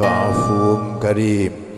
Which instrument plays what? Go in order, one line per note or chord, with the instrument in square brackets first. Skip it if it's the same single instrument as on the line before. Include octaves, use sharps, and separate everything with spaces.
[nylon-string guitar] A#2 D#5 G#5 [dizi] D6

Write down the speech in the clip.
عفو كريم.